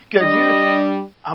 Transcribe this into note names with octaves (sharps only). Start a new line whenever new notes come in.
G3 D4 D#5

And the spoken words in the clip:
que Dieu a